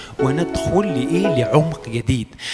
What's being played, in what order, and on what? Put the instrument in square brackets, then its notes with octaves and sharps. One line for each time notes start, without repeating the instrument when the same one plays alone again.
[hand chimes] C#4 [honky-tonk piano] F#4 A4
[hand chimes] E4
E5
A4
C#4
E4
[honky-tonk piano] A4
[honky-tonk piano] G#4 B4 [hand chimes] E5